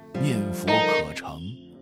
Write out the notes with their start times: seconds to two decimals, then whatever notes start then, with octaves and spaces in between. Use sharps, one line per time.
0.14 F3 G3
0.68 D3 A3 D#4 A#4 D#5 A5 A#5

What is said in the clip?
念佛可成。